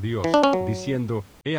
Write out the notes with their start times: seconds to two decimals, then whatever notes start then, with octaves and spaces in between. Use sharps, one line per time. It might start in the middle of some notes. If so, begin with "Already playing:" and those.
0.24 E3
0.34 D4
0.43 C#4
0.53 F#3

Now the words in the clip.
Dios, diciendo, He